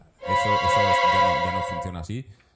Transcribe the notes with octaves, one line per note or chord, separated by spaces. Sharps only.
C5 C#5 F5 B5